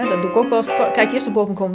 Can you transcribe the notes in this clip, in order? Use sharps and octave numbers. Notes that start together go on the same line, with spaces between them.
D#4 F4 A#4 C5 C#5
C#4
G4 B4 C#5 E5 F#5 G5
C#4 D#4 F#4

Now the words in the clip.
Dat doe ik ook wel eens. Kijk je eerst op bol.com.